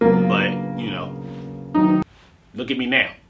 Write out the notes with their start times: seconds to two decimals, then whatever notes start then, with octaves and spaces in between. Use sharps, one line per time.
0.01 C#3 F#3 A#3 B3 D4 F4
1.74 D#3 F#3 A3 D#4